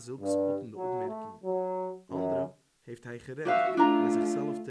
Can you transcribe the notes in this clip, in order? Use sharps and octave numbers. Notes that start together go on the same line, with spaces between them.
G2
F#3
A3
F#3
F#2
F#4 G4 B4 E5 F5
A3 D4 E4 F4 A#5